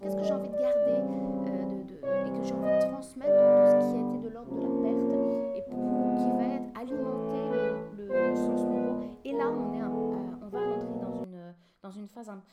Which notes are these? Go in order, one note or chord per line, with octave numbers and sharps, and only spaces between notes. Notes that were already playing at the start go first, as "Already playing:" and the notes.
Already playing: A2 E3 G3
D#5
D5
C#3 E3 G3 C4
C3 E3 G3 C#5
D#5
D3 G3 B3 D5
C3 F3 A#3 C#4
C#5
C3 F3 G#3 B3
E3 A3 C#4 C5
B4
A#2 F3 G#3 B3 C5
B4
E3 G#3 B3 A#4
A4
B2 F#3 A#3 G#4